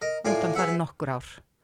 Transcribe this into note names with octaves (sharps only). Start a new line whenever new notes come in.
A#4 D#5
A2 F4 A#4 D5 G#5 C6
G#4 B4 E5 F#5